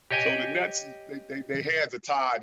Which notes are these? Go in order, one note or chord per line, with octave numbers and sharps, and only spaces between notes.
G4 C#5 D#5 G5 G#5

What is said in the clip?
so the Nets they they, they hands are tied.